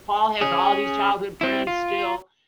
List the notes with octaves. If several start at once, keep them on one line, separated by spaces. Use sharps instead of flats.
C#4 G#4
C4 E4
F4